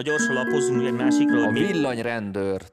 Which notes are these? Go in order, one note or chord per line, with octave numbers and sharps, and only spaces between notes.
G#6
A#3 G6
F#4
A#3
D4
A#3 G#6
G#4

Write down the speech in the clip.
gyorsan lapozzunk egy másikra, A mi... Villanyrendőr